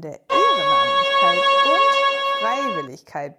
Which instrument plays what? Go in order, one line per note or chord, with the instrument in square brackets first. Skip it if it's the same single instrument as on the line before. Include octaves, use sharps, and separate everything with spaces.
[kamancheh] C#5 C#6